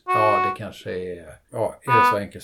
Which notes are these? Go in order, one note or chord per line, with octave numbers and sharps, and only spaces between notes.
F#4
B3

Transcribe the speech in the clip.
Ja, det kanske är... Ja, är det så enkelt